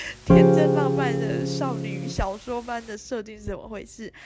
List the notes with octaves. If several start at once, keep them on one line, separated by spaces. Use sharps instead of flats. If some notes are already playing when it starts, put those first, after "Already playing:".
C#3 F3 C#4 G4 C5